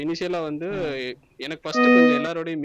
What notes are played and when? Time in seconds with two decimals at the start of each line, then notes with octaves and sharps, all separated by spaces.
1.75 B3 D#5